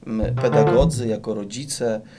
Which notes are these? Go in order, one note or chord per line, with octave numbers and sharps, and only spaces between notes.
B2
C3
D3
F3
E3
A2